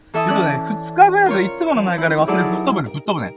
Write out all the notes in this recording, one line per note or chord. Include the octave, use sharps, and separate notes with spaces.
E3 A4 E5 A5 D#6
C#4 D5 F#6
F4 A#4 C#5
F3
E4
F#3 D#4 E4 G#4 A4 D5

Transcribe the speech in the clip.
言うとね、2日目だといつもの流れ忘れ、吹っ飛ぶね、吹っ飛ぶね。